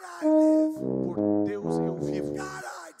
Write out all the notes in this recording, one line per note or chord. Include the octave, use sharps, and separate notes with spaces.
D#4
C2
G#2
E2
D2